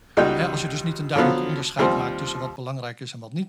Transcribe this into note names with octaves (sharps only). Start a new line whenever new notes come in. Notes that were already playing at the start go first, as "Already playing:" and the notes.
C#2 G3 D#4 F#4 G5
D3 F3 F#3 B3 F4
D#2 F3 G3 C4 C5